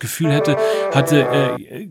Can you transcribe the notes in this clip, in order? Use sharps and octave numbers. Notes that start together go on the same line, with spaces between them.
A3
A3
G3
A3
G3
E3
E3
B2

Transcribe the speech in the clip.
Gefühl hätte, hatte äh,